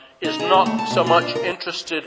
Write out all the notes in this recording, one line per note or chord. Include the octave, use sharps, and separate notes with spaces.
D#4
G#4
D#2
A3
A5
B2
F4
D4
A#4